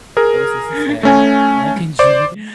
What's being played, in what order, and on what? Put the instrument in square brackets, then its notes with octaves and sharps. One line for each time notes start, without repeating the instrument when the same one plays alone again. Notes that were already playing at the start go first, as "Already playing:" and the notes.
[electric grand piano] G#4 A#4
A3 C#4 G#5
C5 D5 D6